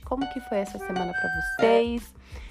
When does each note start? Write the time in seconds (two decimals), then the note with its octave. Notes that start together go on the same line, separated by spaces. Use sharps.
0.21 F#5
0.78 G4
0.96 F#5
1.13 G6
1.59 G3 A#4 D#5 F5